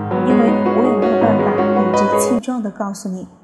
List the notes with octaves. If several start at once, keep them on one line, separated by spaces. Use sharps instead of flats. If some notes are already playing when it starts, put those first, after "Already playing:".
Already playing: G#2 D#3
F#3 B3
G#3 C#4
B3 D#4
C#4 F#4
D#4 G#4
C#4 F#4
G#2 D#3 B3 D#4
G#3 C#4
C#4 F#4
F#4 B4
B4 D#5
G#4 C#5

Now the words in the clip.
因为我也没有办法理直气壮地告诉你，